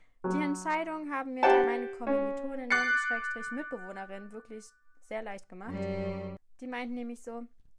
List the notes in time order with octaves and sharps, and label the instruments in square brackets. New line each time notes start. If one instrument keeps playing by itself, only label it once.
[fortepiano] F#3
G4 C5 F#5 G5 A5
C#4
[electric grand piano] D6 F#6 A6 C7 C#7
[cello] F#2 G3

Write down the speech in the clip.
Die Entscheidung haben mir dann meine Kommilitoninnen, Schrägstrich Mitbewohnerinnen, wirklich sehr leicht gemacht. Die meinten nämlich so,